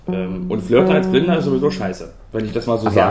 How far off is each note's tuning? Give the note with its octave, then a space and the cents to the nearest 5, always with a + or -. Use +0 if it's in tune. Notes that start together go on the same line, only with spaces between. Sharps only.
F#3 -30
F#3 +20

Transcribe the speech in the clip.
Ähm, und Flirten als Blinder ist sowieso scheiße, wenn ich das mal so Ach ja.